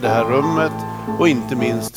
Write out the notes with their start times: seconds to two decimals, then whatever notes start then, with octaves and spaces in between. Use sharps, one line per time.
0.04 A1 A2 A3 G5
0.17 C6
0.30 C6
0.42 A5
0.56 A1 A2 A3
1.07 A1 A2 A3 A5
1.59 A1 A2 A3 E5